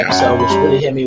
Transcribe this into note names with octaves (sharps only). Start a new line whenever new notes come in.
F#2 F#5
G5
F#2
B5
G3 A#5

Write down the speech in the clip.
episode, which really hit me.